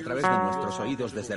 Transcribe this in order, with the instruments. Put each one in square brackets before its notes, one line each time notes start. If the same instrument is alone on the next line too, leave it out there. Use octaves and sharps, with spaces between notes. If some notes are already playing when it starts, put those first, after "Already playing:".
[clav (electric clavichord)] F#3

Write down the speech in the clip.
través de nuestros oídos desde